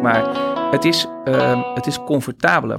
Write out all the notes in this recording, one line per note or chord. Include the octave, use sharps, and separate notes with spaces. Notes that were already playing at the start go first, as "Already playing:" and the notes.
Already playing: C#3 E3 B3 F#4 C#5
C#4
C#4
E4
C#4
B3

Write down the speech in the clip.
Maar het is, um, het is comfortabeler.